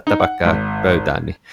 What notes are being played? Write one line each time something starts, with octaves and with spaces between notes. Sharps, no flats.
D#4
F#5
G#1